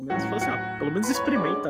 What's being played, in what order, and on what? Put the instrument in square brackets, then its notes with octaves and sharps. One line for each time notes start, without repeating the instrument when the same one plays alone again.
[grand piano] A2 F#3 C#4 F#4 F#5
F#4 F#5
B4 B5
C#5 C#6
C#5 C#6
D3 G#3 C#4 D5 D6